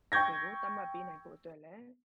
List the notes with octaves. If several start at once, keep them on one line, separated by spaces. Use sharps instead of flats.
G5 C#6 G6 G#6 A#6